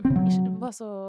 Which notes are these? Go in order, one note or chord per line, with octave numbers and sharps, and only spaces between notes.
C4
C#3
F#3